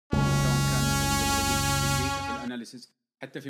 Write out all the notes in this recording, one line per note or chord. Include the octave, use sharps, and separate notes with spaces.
F#1 C#2 C#4